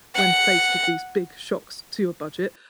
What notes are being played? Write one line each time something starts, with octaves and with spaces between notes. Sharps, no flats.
F#5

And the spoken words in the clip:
when faced with these big shocks to your budget.